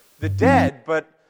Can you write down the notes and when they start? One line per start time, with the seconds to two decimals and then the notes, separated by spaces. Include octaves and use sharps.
0.22 G2
0.41 F3 C4 D#4